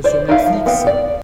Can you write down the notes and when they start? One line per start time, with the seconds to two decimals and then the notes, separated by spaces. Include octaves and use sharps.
0.04 C5 D5
0.29 D#4 A#4 E5 F5
0.46 F3
0.66 B3 C4 F5
0.87 D5